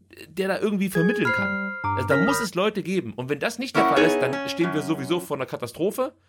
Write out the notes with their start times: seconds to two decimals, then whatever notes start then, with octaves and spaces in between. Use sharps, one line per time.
0.95 G#4 G#6
1.25 C5 B5 F6 C7
1.38 G3
1.84 G2 A#5 D6
2.10 C#4 A#4 F6 A#6 B6
2.27 G#1 C#5 B5 D#6
3.74 A#3 C#4 E4 A#4 C#5 F#5
3.96 B3 D#4 E4 G#4 C#5
4.33 C#4
4.61 F#2 C#4